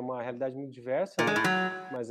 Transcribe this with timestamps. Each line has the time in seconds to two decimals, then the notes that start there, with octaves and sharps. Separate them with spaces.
1.19 A#2
1.27 G#3
1.36 A2
1.44 F#3